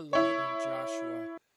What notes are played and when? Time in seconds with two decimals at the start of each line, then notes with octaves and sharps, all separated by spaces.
0.13 E4 C#5